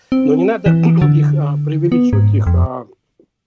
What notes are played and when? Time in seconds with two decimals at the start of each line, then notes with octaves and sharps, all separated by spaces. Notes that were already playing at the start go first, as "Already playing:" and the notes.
0.12 C4
0.66 E3
1.02 D3
1.92 B3
2.13 G#2
2.47 F2